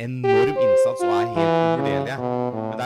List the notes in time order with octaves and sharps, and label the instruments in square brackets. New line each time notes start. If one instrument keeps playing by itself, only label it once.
[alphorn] G4
C5
F4
E3
C#3
B2
A2